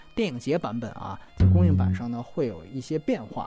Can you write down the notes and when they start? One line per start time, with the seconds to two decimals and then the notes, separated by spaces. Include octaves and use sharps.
1.40 F#2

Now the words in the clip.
电影节版本啊，在公映版上呢会有一些变化。